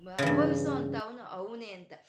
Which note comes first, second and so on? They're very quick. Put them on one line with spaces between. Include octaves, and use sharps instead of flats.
C#3 E3 G2